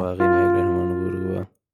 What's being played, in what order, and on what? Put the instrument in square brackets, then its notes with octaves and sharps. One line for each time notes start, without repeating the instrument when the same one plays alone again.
[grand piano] F4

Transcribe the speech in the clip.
Aber reden wir ja gleich nochmal in Ruhe drüber.